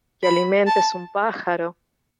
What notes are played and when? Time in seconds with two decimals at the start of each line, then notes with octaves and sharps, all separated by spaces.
0.23 B5
0.67 A5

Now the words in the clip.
que alimentes un pájaro,